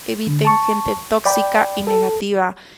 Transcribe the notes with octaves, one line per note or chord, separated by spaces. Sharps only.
D3
A5 C#6
D5 G5 B5
A4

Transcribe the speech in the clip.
eviten gente tóxica y negativa,